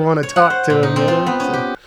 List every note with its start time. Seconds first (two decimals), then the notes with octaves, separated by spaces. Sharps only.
0.23 C#5
0.36 F#5
0.50 C5
0.70 A#2
0.83 D#4
0.96 C4
1.08 F4
1.26 B3
1.40 C#4
1.54 G4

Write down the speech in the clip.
want to talk to him you know so